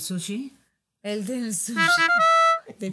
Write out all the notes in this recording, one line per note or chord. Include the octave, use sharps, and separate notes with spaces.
E4
F5
E4
F5
E5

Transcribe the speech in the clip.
sushi. El del sushi. Del